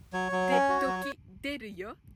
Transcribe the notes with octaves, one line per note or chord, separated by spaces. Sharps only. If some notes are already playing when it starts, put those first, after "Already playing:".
F#3 C#5
F#3
C#4
F#4
F#3